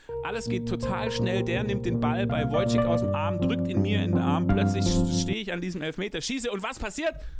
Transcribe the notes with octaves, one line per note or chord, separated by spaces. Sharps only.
C2 A#4
A#2 A#3
C2 C5
A#4
A#2 A#3
G4
C2
A#2 A#3
C2 F5
D5
A#2 A#3
D5
G2
F3 C4
G2
F3 C4
G2 F5
F3 C4